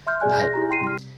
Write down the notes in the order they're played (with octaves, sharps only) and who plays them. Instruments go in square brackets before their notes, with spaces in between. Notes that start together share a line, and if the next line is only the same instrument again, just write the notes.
[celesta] E5 C6 F6 G6
G#4 D5 G#5 F#6
A#6
E4 G4 A#5
E4 G5 C6 C7 D#7
C6 F6